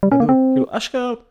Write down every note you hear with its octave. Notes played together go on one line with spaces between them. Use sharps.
G3
C#4
A#3
C4